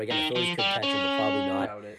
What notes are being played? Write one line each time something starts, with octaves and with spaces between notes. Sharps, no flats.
D#3
F3
G3
C#4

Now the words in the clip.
Again, the Phillies could catch them, but probably not.